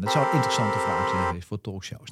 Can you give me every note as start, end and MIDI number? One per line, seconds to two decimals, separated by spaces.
0.06 1.30 60
0.06 1.30 67
0.06 1.30 69
0.06 1.30 70
0.06 1.30 72
0.06 1.30 83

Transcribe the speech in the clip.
Dat zou een interessante vraag zijn geweest voor talkshows.